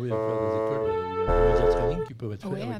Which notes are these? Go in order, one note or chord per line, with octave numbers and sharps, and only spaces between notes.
A2
A4
D1 F2